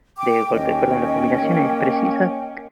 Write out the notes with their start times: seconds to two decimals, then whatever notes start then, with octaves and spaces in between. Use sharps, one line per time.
0.16 G5 D6
0.54 D#2 C#4 D#5 G5
1.42 A#3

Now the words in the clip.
de golpe, perdón, las combinaciones precisas